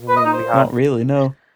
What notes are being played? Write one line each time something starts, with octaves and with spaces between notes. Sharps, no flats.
B4
D#5
D#4
C5